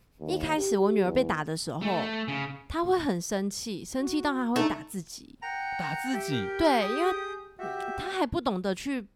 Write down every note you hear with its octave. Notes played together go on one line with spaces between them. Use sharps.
D#2
G4
E2
A3
C#3
F#4
A3 D4 D#4
F#5 G5 A#5
A#5
G4 E5
A#4 G6
G#4 D#6 G6
F#4 G4 E5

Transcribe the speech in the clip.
一开始我女儿被打的时候，他会很生气，生气到他会打自己，打自己，对，因为他还不懂得去。